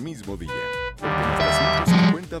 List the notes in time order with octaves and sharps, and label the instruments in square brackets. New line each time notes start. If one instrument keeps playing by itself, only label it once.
[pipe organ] B4
D#2 D3 G3
[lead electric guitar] E5
[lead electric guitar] F3 G3 [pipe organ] G#3